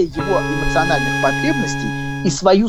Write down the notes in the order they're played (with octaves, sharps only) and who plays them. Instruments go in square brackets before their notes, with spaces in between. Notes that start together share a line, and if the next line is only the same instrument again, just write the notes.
[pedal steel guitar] C#3 A4 E6 [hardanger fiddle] G#5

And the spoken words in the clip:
его эмоциональных потребностей и свою